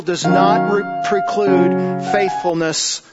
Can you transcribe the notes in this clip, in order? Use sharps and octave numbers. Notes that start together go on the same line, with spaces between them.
D#3 F#3 C#4 F5
C#3 F#3 C#4
F#5
G#5